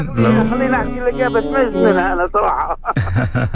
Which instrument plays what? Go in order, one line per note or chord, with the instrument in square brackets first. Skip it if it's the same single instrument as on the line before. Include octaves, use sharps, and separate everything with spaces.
[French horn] D3 [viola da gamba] A3
[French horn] C#3 [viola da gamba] B3
[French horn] C#3 [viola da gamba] C#4
[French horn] D3
[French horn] F#3 [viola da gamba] C#4